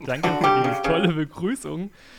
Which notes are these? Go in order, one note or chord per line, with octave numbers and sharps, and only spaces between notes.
D3 F#4
G3 G4
C#3
C#3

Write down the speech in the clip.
Danke für die tolle Begrüßung.